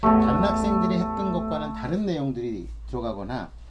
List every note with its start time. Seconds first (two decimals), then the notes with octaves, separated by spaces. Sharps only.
0.03 A1 E2 A3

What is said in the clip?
다른 학생들이 했던 것과는 다른 내용들이 들어가거나,